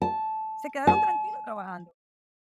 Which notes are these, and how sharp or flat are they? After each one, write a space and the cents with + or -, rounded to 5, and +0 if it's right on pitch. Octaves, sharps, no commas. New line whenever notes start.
A5 -10
A5 -45